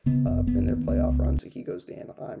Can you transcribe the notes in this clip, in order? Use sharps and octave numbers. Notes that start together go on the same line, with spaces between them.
C#3 B3
F1
F1 B3
D#2
C#2 B3
C#2